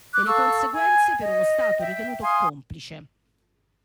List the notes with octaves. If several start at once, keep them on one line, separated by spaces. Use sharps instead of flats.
D6 F#6
A4 F5 C#6 E6
G#5
D#5
E5 G5
F5 G#5 C6 D#6